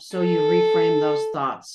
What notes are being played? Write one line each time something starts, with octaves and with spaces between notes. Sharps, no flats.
A4